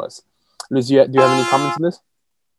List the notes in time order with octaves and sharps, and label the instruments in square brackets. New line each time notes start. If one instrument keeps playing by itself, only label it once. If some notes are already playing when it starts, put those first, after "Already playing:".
[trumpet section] F4 [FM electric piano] G#5 C6 E6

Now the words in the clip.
us. Luis, do you, do you have any comments on this?